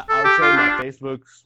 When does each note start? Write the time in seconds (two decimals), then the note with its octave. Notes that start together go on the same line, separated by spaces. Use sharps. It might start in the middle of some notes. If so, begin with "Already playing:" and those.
0.09 A4
0.25 G4
0.42 F4
0.57 D4